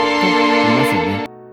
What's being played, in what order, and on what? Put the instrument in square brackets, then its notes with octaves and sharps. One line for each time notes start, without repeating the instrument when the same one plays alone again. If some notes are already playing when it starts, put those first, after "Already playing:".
Already playing: [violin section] A#3 D4 A4 C6